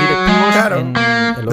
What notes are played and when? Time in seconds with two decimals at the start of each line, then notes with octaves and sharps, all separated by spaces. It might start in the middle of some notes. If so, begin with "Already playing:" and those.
Already playing: F#3
0.27 G#3
0.96 A#3